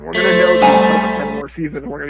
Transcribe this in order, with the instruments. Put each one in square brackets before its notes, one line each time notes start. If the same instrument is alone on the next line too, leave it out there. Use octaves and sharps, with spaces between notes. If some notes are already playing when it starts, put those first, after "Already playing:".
[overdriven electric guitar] A3 [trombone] C5
[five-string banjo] G3 G#5 A#5